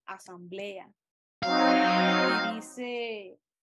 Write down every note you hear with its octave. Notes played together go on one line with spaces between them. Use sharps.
F#3 C4 D#4 F5